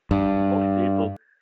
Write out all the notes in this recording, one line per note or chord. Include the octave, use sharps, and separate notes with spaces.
G2